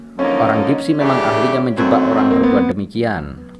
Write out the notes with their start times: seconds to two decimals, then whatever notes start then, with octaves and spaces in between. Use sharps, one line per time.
0.19 D3 F3 A#3 C#4 D#4
0.98 C#3 E3 A3 D4 G4
1.77 F#2 D#3 F#3 A3 C4
2.17 C4
2.31 A#3
2.43 B3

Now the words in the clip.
Orang Gipsi memang ahlinya menjebak orang berbuat demikian.